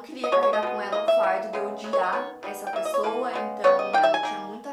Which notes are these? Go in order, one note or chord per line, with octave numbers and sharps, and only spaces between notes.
D#5
B2 G#3 C#5
C#5
D#5
B2 G#3 B3
E3 A#3 D#5
E5
E3 A#3
C#3 G#3 B3
C#3 G#3
C#5
D#5
D#3 G3 B3 C#5
D#3 G3 B3
G5
E3 A#3 E5
D#5
C#5
E3 A#3 B4
C#3 G#3 B3
C#3 G#3 B3 C#5
D#5
D#3 A#3 G5
E5
G#5
D#3 A#3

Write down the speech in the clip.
queria carregar com ela o fardo de odiar essa pessoa, então ela tinha muita